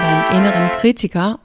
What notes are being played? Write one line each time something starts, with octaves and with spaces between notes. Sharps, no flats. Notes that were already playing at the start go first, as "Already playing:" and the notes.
Already playing: A3 E4 G4 G5
A3 C4 F4 E5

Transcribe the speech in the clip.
deinem inneren Kritiker